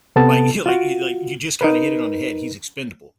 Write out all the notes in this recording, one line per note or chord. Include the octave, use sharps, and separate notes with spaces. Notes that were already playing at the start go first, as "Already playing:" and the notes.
C3 B3 A4 A5
F4 F#4
D#4 A#4 B4